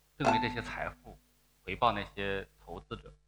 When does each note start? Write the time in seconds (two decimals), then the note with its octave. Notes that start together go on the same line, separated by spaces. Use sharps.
0.25 B3 F#5 A5